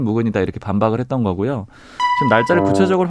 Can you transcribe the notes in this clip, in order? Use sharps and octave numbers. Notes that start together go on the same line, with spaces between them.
B5
G2